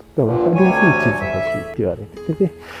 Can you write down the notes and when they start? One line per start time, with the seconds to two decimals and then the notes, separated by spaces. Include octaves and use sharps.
0.21 G2 A#2 D3 F3
0.55 D2 C3 G3 C#5 G#5
1.21 E5